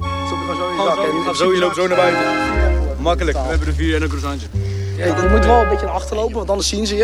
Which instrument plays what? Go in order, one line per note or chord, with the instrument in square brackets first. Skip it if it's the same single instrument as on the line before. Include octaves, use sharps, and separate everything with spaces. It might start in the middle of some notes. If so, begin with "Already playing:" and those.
[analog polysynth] C#4 A5 [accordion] C#6
[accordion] C3 G#5 E6 [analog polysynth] D#4 F4 [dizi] C5
[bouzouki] D3 F#3 C#5 [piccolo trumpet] G#4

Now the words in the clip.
Stop je gewoon zo in je Gewoon zak? zo, je, gaat zo, je loopt zo naar buiten. Vier Red. Makkelijk, we hebben er vier en een croissantje. Ja, je moet wel een beetje naar achter lopen, want anders zien ze je.